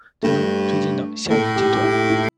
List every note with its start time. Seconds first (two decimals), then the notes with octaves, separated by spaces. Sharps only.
0.23 G2 A3
1.30 A2 A3
1.56 G4
1.73 G4
1.83 E4
2.10 E4